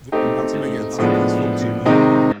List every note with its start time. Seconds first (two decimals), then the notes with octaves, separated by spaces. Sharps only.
0.12 A3 C4 D#4 G4
0.99 A2 F3 G#3 B3 D4
1.85 C3 D#3 G#3 C4 D#4